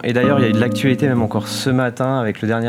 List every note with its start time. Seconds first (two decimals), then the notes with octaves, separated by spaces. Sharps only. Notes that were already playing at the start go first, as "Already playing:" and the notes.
0.23 A2 G#3 A#3 D4 C5 D#6